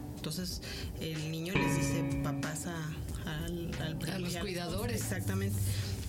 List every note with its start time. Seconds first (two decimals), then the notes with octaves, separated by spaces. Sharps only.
1.55 C#3
3.32 D3 F3
3.65 C3
3.83 C2
4.72 A1 G2